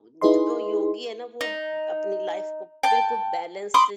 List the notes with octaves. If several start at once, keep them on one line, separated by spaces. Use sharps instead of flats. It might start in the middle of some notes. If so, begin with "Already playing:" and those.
D#4 E4 G#4 B4 D#5 C6
D#4
G5 A5
B5 C6 D6 D#6